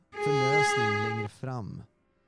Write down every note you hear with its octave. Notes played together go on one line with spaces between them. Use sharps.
G#4